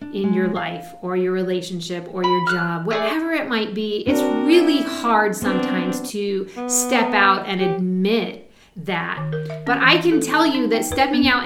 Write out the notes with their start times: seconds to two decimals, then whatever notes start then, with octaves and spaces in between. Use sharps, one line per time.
0.01 D4
0.24 G#3
0.56 F5
2.24 B5
2.47 F6 F#6
2.91 A3 G#4 D5
4.07 C4 D4 F#4 A#4
4.50 E4
5.42 B3 C4 D4
6.57 B3
7.60 G4
9.17 D#3
9.33 A#4
9.50 E5
9.67 C#4
9.82 E3
10.12 A4
10.35 A5
10.55 D#4
10.74 G5
10.92 B4
11.13 B3